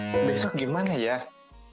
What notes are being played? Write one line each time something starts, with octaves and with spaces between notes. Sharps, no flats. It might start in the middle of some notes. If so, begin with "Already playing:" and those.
Already playing: G#2
B4